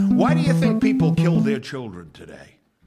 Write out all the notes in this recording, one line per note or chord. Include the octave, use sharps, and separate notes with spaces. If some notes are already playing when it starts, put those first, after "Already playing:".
Already playing: G3
B3
E3
E3
A3
C4
E3
E3
A3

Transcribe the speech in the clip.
Why do you think people kill their children today